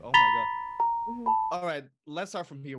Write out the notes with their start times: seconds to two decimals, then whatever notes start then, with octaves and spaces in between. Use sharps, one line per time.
0.14 A#5 B5 A6 B6 F7 G7
0.80 A#5
1.26 A5 B5